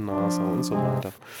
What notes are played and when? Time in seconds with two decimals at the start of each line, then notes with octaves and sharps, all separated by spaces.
0.11 F3 D4
0.72 C3 G#3